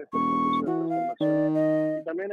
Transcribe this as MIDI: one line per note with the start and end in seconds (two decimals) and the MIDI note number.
0.13 0.63 28
0.13 0.60 85
0.66 1.04 52
0.66 0.86 66
0.89 1.12 77
1.21 1.98 51
1.21 1.47 74
1.55 1.97 75